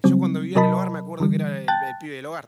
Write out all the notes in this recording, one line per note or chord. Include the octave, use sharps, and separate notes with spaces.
C#3 F#3 G3 C4
C3 F#3 A#4 D#5 A5 B5
D3 E3 G3
G5 A5 F#6 A6